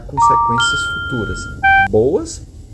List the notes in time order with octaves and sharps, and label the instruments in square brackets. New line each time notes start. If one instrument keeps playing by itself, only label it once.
[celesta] A#5 D6
F6 G7
[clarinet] G5